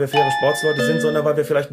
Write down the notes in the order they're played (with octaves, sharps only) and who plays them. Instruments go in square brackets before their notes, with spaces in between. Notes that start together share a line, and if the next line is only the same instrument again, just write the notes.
[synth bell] F5 [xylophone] G#5 A5 F#7 [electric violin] A6
[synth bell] A#3 B4 D5